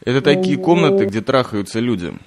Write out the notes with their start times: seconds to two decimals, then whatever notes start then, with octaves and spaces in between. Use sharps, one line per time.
0.23 F#3
0.71 G3